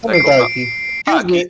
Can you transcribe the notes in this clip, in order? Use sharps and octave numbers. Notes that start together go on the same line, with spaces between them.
C7 D7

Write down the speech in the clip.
Também está aqui. Ah, aqui.